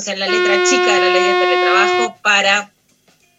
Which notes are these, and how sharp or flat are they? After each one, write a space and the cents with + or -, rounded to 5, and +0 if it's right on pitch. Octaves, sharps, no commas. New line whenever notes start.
F#4 -45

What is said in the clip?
sea, en la letra chica de la ley de teletrabajo para